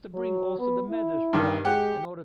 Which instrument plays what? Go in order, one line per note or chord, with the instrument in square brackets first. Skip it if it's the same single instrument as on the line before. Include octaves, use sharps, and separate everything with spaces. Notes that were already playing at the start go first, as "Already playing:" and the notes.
[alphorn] F#3
B3
E4
[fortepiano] G2 D#3
[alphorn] G#3 [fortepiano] G4 F#5